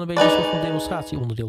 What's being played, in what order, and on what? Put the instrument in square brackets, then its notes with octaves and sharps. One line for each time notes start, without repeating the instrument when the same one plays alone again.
[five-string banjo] D#4 G#4 B4 D5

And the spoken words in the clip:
een beetje een soort van demonstratieonderdeel,